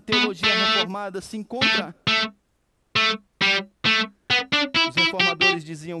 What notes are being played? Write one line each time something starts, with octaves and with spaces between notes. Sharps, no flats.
B3
A3
A3
A3
A3
G3
A3
B3
D4
E4
E4
G4
G4